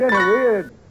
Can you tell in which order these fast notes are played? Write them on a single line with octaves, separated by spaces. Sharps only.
A6 B5 C#6 F#6 A#6